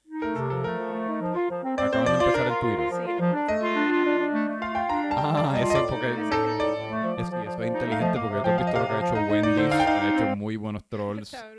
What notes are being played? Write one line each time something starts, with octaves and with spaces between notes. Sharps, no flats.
D#4
A3 A#4
C3 A4
F3 A4
A3 A#4
F3
A3
D#4
F3
F4
F3
C4
C4 D5
C4 C5
F3 D5
F4 D5
D4 A#4
F4
F4
F4
F3
F4
F3
D4
A3 D#5
F4
D4
F4
D4
D4
A3
A3
F4 F5
F4 G5
D4 A#5
G3
A5
D3 G5
G3
D5
G3
F4 D#5
D#5
A2 D5
D#4
A3
D#4
A2 A4
D#4
A2 D5
A2
A3
F3
F3
F3
F3
F3
D#4
A3 F5
F3 D#5
A#3 F5
C3
F3 G5
F3 F5
D#5
C3 F5
C3
F3
D#4 D#5
D#4 D#5
D#4 D5
D3 C5
D#4 F5
G5
D#4 F5
D#4
C4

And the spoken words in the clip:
Ese es nuestro new thing. Acaban de empezar el Twitter. Sí, nos gusta trolear a la gente. Ah, eso es porque... Ese es el new thing. y eso es inteligente porque tú has visto lo que ha hecho Wendy's. Ha hecho muy buenos trolls.